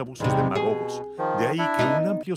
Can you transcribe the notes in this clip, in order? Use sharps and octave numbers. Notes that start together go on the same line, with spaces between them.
E2 G#2 C3 G3 G#3
B2 G#4
D#3 F3
D4 E4 E5
B3 D#4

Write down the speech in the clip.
abusos demagogos. De ahí que un amplio